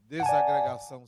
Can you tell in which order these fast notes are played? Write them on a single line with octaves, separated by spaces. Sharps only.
F#5 A5 G#5 D5